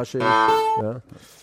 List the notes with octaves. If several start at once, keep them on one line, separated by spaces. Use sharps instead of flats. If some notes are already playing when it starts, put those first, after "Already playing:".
A2
A4